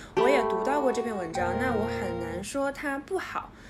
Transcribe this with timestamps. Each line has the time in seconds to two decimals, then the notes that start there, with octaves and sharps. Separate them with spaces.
0.17 A3 G4 A5 B5
0.68 F#4
1.35 E2 A#2 A#4 C5 G5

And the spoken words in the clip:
我也读到过这篇文章，那我很难说它不好。